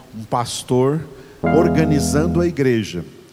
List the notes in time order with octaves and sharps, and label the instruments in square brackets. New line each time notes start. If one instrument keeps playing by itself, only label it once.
[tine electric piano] E2 G#3 F5